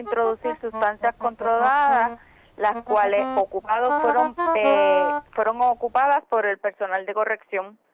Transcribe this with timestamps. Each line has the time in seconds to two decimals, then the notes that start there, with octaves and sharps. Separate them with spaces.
0.06 G#4
0.24 G4
0.44 D#4
0.73 A3
1.02 G#3
1.21 A3
1.40 G#3
1.59 A3
1.88 A#3
2.74 A#3
2.88 B3
3.03 B3
3.17 C4
3.89 D4
3.98 D#4
4.07 D4
4.18 D#4
4.38 F4
4.46 E4
4.63 C#4
4.75 D4